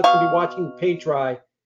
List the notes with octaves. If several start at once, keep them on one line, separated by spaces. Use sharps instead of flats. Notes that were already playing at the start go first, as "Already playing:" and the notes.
B2 F5 C#6